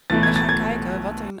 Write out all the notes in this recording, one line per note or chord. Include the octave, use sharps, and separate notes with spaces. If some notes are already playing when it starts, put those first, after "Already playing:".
B1 A2 E3 A3 E4 A6
G#6
A6
G#6